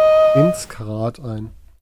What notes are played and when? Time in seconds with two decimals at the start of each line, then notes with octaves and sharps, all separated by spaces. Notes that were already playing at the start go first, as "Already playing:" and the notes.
Already playing: D#5